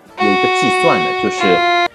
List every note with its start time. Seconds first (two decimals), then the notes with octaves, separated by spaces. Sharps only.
0.18 F#4
1.39 F4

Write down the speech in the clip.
有一个计算的，就是